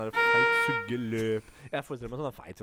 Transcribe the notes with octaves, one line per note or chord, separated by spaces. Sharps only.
A#4